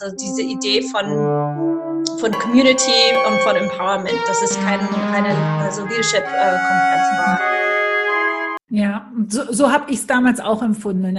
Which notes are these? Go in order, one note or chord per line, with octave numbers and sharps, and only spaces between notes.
C4
D3
E4
C#5 B5
C5 G5 C#6
C#5
A#4
G3
G#3
D#3
G#4
C#4 F#5
F#4 G#4 C#5 D#5
E4 C6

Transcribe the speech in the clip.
Also diese Idee von von Community und von Empowerment, dass es keine reine also Leadership-Konferenz war. Ja, so, so habe ich es damals auch empfunden.